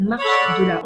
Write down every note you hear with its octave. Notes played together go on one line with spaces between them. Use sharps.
A4 C#5 D5 F#5 B5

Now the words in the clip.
marche de la